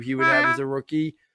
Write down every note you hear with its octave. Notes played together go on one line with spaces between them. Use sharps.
E4
D4
E4